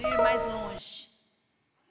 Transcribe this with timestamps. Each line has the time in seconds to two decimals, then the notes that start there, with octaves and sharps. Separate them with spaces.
0.04 D#5
0.11 E5
0.19 A#4